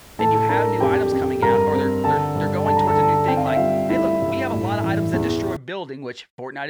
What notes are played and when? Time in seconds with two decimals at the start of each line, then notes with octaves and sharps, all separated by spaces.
0.19 A2 A4 A5
0.34 A4 A5
0.49 D4 A#4 A#5
0.80 F2 G4 G5
1.12 F2
1.42 G2 A#4 A#5
1.73 C4
2.04 D3 A4 A5
2.35 G2
2.65 D3 A5
2.77 A#5
2.87 A4 A5
2.97 D3
3.28 C4 G5
3.37 F5
3.46 E5
3.56 G3 F4 F5
3.89 A3 E4 E5
4.21 G2
4.51 A2
4.82 E3
5.13 E2